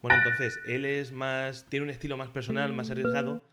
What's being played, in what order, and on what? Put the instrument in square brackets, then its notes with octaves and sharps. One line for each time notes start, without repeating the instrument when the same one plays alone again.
[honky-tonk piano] F#6 A6 A#6 D7
[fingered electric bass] A3
[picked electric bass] A#3 [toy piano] B4